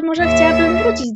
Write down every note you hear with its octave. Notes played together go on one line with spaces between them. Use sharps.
D#2 E5